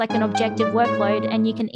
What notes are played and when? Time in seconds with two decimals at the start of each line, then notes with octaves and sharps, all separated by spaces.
0.09 G#2 G#5
0.35 G5
0.48 A2
0.60 D5
0.84 A2 C#5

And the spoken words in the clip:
like an objective workload and you can